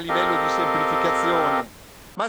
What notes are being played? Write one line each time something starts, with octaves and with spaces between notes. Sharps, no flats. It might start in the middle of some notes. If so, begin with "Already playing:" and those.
C4 G4 A4 A#4 D#5 F5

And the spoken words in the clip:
livello di semplificazione, ma